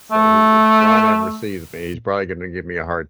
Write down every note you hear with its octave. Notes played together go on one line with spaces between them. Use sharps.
A3